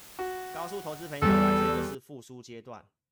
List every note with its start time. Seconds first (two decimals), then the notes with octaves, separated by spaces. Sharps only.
0.19 F#4
1.22 E2 G3 A4